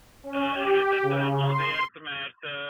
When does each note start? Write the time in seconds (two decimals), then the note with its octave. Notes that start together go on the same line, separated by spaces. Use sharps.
0.23 C#4
0.55 G4
1.03 C#3
1.46 C6